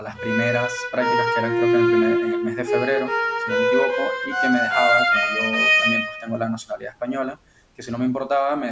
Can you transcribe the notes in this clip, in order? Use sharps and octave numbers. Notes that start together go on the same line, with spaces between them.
B4
A#4
F4
G#4
A#4
B4
C5
F#5
F5
D#5
D#5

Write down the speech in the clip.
las primeras prácticas que eran creo que en el, primer, en el mes de febrero, si no me equivoco, y que me dejaba, como yo también pues tengo la nacionalidad española, que si no me importaba me